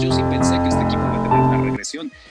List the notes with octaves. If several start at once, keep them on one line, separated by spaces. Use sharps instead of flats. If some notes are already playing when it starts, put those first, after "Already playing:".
Already playing: C3
F2
F2
F1
F1
C3 A5